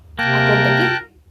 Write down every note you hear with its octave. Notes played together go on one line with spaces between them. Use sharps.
C3 A#3 A#4 G5 A5 F#6